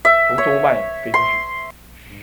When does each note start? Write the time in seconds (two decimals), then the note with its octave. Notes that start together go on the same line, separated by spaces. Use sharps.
0.05 E5
0.38 C#5
1.14 C6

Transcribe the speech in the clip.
从中脉飞出去，